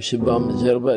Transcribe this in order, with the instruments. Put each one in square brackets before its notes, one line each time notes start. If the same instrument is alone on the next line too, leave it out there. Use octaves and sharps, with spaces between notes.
[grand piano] E2 C3 D#3 F#3 [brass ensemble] B3